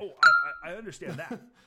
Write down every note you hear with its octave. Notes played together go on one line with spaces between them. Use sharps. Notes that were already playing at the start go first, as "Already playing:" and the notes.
E6 F6